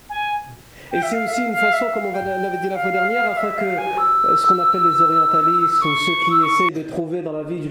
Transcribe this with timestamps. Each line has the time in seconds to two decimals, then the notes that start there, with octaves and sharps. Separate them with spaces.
0.10 G#5
0.91 G5
1.03 E5
1.12 F5
1.27 E5
1.32 F5
1.52 F5
1.73 E5
1.94 F5
2.14 G5
2.75 F5
3.37 E5
3.57 F5
3.78 G#5
3.98 E6
5.71 E6
5.81 C#6
6.31 E6
6.43 C#6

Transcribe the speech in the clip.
Et c'est aussi une façon, comme on l'avait dit la fois dernière, afin que euh, ce qu'on appelle les orientalistes ou ceux qui essayent de trouver dans la vie du